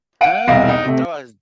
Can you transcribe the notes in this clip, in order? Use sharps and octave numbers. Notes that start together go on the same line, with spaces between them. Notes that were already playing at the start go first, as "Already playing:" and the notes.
F5 F#5 D7 D#7
E1 C2 D#5 F5 A#6
D#4
C3 A3